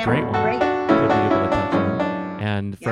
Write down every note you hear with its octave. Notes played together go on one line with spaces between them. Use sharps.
E2 B2 A3
F#4 A4
D4 F#4
D2 C#3 E3 A3 C#4 E4
D4 F#4
C#4 E4
D4
F#2 E3 G#3 C#4
D4